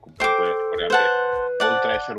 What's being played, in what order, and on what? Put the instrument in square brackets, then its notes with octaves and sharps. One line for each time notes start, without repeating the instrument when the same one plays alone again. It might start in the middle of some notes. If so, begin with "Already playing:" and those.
[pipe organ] A4 [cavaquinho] C5 G5 D6
[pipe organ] B4 [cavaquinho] C5 F#5 A5
[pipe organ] C5 [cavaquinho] D5 F#5 A5